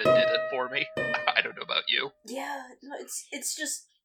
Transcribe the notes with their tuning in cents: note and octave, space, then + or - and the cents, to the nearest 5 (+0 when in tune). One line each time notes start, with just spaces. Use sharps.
D#5 +35
D#5 -45